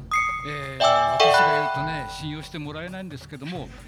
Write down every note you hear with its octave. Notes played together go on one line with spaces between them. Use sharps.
D#6 C7 C#7
D5 E5 G5 G#5 D6 E6
A4 D5 E5 F#5 G5 C#6
G5 B5 F#6